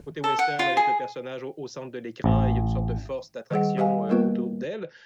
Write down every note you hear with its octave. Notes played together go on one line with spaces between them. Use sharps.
A4
F#5
F4
G#4
A1
D#3 G3 G#4 F#5
G3 G4 D#5 F5 G#5
G3 A#3 B3 F4 A#4 B4